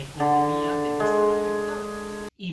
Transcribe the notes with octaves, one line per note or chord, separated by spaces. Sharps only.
D3
G#3